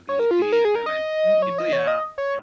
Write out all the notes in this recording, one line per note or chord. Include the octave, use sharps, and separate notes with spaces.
C#5
A#4
F4
G#4
A#4
G#4
A#4
D#5
C#5
D#5
C#5
D#5
C#5